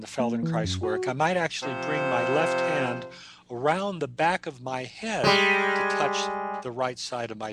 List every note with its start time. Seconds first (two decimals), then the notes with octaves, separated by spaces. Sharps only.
0.20 A#3
0.43 E3
0.64 F#2
0.83 F#4
1.61 C3 F3 C5
5.24 G3 G#3